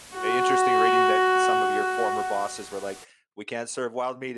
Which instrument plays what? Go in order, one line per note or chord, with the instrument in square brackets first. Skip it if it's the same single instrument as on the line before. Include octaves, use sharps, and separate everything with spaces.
[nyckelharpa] F#4